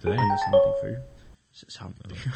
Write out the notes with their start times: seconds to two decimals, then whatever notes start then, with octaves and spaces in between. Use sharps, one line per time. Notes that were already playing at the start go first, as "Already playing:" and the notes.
0.07 G#4
0.18 A#5
0.30 G5
0.42 A5
0.53 C#5